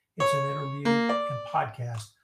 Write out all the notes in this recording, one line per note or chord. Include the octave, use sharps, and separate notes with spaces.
C#5
A#3
D5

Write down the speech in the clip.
It's an interview and podcast